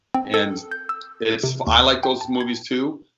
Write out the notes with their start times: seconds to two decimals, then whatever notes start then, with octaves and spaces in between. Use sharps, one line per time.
0.14 C4
0.34 A4
0.71 G6
0.89 E6
1.43 C3
1.67 D#2
2.03 G5
2.21 A5
2.40 G#6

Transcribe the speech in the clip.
And it's I like those movies too.